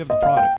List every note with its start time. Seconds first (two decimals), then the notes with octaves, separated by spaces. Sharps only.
0.10 D#5
0.23 F5
0.37 G5